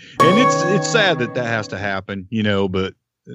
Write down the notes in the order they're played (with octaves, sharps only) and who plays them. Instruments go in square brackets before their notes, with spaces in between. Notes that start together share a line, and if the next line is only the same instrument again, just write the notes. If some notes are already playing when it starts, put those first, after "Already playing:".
[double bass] D#3 [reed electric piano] B3 C#4 B4 [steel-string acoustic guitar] C#5 [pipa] C#6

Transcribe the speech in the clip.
and it's it's sad that that has to happen, you know, but